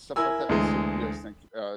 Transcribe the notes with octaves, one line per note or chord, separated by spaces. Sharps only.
E4 A#4 G#5 E6
D2 E3 G#3